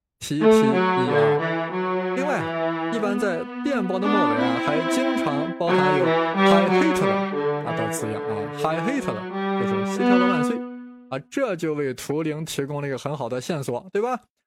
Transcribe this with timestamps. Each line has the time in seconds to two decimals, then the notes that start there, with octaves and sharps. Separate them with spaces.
0.41 A3
0.74 F#3
1.08 D3
1.40 E3
1.74 F#3
2.39 E3
3.05 B3
4.04 B3 D4
4.38 C4 E4
5.70 F#3
6.03 E3
6.36 G3
6.69 F#3
7.02 G3
7.35 D3
7.67 E3
8.00 D3
8.67 E3
8.99 F#3
9.33 G3
9.99 B3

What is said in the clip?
T T E R。另外啊，一般在电报的末尾啊，还经常包含有 Hi Hitler 啊的字样啊，Hi Hitler 就是希特勒万岁 啊，这就为图灵提供了一个很好的线索，对吧？